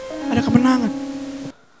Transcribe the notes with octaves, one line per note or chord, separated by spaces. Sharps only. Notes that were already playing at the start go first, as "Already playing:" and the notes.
Already playing: C5
D#4
C#4
C4